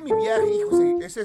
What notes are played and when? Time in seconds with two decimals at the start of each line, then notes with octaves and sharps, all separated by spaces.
0.10 A4
0.36 A4
0.41 G#4
0.71 F4